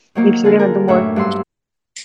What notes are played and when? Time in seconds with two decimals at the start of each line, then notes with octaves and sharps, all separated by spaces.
0.15 D#3 F#3 A#3
0.44 D3 F4 G#4
0.59 A#4
0.88 F#2 A2 D4 C#5 E5
1.16 G2 F#3 C6 E6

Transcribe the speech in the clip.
И все время думала,